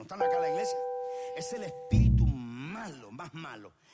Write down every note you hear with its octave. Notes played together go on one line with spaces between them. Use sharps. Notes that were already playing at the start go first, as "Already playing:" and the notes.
B4 G5
B1 A2